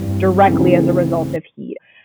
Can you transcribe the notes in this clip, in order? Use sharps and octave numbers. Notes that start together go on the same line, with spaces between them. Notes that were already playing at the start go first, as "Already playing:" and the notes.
Already playing: G2 E3 G3 C4 E4
C#3 E3 A3 C4